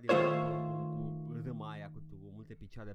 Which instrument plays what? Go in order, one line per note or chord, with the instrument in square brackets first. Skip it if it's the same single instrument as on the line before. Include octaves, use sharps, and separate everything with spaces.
[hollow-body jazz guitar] D#3 A3 F4 C5 C#5